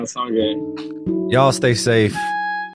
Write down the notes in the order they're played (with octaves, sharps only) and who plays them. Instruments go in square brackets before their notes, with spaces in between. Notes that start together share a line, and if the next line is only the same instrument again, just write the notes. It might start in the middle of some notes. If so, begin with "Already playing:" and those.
[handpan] D4 D#4 A4
F#3 E4
[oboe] G#5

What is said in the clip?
it's all good. Y'all stay safe.